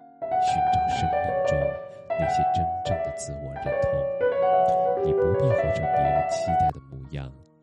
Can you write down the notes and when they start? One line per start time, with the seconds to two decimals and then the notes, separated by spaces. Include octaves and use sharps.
0.22 E5
0.31 F#5
0.48 G5
0.57 F#5
0.67 G5
0.91 G5
0.96 F#5
1.13 D5
1.28 C#5
1.45 D5
1.61 D5
2.10 E5
2.22 G5
2.26 F#5
2.85 D5
2.91 E5
3.56 G5
3.66 D5
3.72 C#5
4.21 B4
4.32 C#5
4.42 F#5
4.53 E5
4.69 C#5
4.85 B4
4.97 G4
5.17 B4
5.34 C#5
5.50 D5
5.58 E5
5.83 F#5
5.93 D5
6.04 E5
6.15 E5
6.32 E5
6.48 F#5